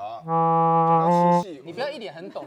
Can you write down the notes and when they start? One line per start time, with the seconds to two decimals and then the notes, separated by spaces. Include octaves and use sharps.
0.22 E3
1.08 F3